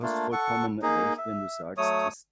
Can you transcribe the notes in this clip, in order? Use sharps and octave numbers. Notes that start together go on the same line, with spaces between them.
A3 A#3 D4 F4
A4 F#5 C#6
A#3 D#4 G#4
E5
F#3 A3 C#5 D#6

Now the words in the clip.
hast vollkommen recht, wenn du sagst, das